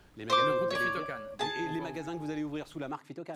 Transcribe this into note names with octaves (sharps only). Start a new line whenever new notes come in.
C5 D6
C#5 D5
G#4 A5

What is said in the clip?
les magasins Le que vous allez Phytocan. ouvrir. Et les magasins que vous allez ouvrir sous la marque Phytocan.